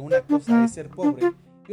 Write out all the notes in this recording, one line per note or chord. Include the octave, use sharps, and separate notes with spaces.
C5
D4
A#3
D4
F4